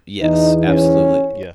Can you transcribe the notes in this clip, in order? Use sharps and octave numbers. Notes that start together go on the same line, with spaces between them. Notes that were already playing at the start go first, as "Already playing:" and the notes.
E2 E3 D#4
C#4